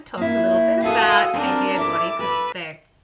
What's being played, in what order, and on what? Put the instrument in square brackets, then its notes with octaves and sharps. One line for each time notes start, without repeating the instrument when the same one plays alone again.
[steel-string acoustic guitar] A#3 E4
[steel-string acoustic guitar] F#4 G#4 F5 [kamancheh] A4 D#6
[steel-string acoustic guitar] C4 [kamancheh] D4 A#4
[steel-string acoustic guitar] E4 A4 [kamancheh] D6
[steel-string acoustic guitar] A4 [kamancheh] B4